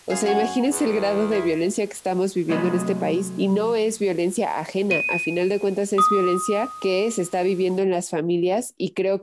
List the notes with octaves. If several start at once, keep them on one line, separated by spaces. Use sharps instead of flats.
F#2 G#4 F5
F#5 G#5 C#6
E2
E4 C5
C3 F#3 G#3 A3 D#5 B5
D#7
D#6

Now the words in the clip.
O sea, imagínense el grado de violencia que estamos viviendo en este país y no es violencia ajena. A final de cuentas es violencia que se está viviendo en las familias y creo